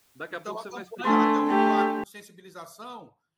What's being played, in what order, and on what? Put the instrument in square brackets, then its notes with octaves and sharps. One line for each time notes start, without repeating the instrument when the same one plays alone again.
[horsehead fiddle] A3 [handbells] D4 G#5 C6
[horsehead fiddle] A3 G4